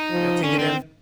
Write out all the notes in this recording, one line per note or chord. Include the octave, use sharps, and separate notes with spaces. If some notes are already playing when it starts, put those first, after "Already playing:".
Already playing: D#4
F3
D3 C#4
C4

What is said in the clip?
jag tycker den